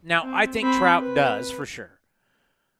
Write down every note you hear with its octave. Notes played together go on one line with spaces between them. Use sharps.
C4
C4 B5
B4